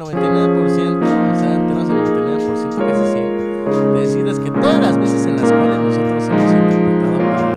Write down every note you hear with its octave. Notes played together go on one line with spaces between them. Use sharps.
F3 C#4 G#4
F3 A#3 D#4
A#3 D#4 G#4
G#3 F4 A#4 C#5
C#3 G#3 D#4 G#4 C#5
A#2 G#3 C#4 A#4
A#2 A#3 D#4 A#4
F3 G#3 D#4
A#2 A#3 F4 A#4 C#5